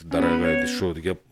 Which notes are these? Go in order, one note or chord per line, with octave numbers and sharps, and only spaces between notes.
C#4
B3 B4
C#5